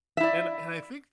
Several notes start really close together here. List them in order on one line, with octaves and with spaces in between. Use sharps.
E5 E4 D5